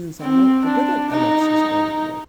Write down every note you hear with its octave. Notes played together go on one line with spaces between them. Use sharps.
C4
D4
D#4